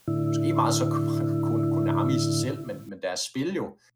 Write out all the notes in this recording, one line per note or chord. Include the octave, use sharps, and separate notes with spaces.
A2 D3 E4